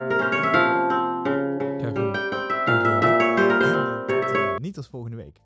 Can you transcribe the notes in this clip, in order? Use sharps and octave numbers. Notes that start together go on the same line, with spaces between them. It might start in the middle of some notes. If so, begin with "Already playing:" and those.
Already playing: C3 A#3 F5
A#4
C#4 C5
C#5
E5
F3 F5
C4
C#3
C#3
G3
G5
C4 G5
E5
A#2 F5
E5
A#2 E5
C#5
G3 C5
A#4
C5
C4
C3 C#5
E5
C#5